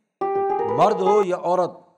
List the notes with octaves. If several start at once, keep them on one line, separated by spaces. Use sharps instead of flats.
G4
G4
G#4
A#4
B4
A#4
G#4